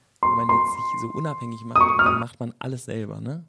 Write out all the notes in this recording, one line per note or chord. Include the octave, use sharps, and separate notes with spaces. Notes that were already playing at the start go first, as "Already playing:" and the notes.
C6
C6
D#6
C#6
F6
D#6